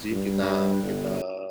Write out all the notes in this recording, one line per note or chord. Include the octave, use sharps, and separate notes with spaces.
G2
G2
G1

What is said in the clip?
sih kita kita